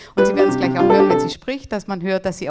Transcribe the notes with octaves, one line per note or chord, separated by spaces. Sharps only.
G3 B4
D4
G4
C3
C3
G3 F4
A4
D4 G4
C3 A4